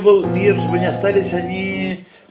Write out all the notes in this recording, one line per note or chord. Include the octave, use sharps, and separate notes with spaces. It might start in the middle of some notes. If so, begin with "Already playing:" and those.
A#2 F3 B3
G#5
F#5
D#5
F5
F#2 F3 B3
F#5
C#3 F#3 C#4